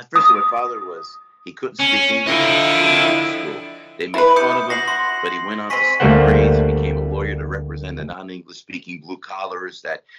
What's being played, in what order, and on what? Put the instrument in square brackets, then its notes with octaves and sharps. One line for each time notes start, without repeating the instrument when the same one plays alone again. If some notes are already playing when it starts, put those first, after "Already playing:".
[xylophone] D#6
[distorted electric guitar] C#4
[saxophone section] D3 F3 E4 [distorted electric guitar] D#5 G5
[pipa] E4 B4
[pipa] C3 [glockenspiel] D#6 G6 C#7
[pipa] F#4 [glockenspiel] A#6 C7 F#7
[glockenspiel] C6
[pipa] G#3 C4 [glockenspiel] C#6 B6 D#7
[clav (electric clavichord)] D2 G3 A3 A#3 C5 F#5